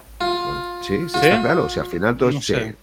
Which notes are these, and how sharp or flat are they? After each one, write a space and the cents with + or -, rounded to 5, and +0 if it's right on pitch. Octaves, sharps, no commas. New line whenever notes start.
F4 +15
F4 +45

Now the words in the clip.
Bueno, sí, sí, ¿Sí? está claro. Si al final todos, No sí, sé.